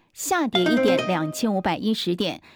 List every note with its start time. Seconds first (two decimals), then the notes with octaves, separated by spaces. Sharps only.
0.55 F5
0.66 D#4
0.77 C4
0.88 C4
0.99 D#5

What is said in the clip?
下跌一点，两千五百一十点；